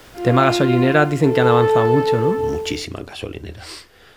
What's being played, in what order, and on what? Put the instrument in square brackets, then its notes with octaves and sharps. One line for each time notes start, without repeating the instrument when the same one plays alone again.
[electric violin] F4
A4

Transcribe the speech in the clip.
Tema gasolineras dicen que han avanzado mucho, ¿no? muchísimas gasolineras.